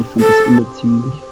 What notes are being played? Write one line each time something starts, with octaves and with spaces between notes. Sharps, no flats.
A4